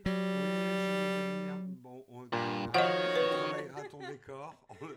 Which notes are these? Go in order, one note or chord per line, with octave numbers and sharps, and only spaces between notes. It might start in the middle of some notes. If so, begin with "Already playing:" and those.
F#3 G3
G2 A#2
D#3 F3 F#4 C#5 D#5 F#5
B4